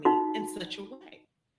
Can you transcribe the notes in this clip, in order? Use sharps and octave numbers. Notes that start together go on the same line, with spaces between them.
D#4 F#4